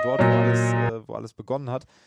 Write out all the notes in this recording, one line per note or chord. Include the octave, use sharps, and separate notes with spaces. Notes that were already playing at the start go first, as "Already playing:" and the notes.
Already playing: D#5
A#2 F#3